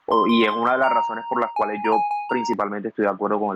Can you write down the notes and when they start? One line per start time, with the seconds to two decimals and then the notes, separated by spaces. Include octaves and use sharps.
0.11 C6
0.29 C6
0.48 C6
0.84 A#5
1.56 G#5
1.84 A#5
1.92 G#5
2.11 G#5
2.29 A#5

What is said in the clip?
y es una de las razones por las cuales yo principalmente estoy de acuerdo con